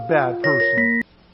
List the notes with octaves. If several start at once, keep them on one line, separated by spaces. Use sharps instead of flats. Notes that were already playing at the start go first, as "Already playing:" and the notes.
Already playing: F5
F4
F4
C#5 A#6
A#4 A#6
A#3 B6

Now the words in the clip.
bad person.